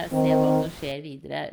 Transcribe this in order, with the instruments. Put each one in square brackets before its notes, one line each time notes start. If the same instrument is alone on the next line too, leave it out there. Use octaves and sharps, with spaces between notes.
[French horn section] D#3 C4